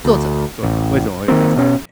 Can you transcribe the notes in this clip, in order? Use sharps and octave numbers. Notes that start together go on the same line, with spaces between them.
D2
A1
D#3 F3 A#3 C4
B2 C#4